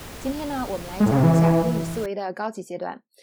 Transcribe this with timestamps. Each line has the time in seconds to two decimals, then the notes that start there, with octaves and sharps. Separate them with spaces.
1.00 G#3
1.06 A2
1.12 C#3
1.18 C3
1.23 E3